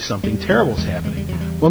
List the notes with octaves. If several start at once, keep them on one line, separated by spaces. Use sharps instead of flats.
E2 G3
C#3 G#3
E2 G#3
C#3 G#3
G3
E2 F#3
G3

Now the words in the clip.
something terrible is happening. Well,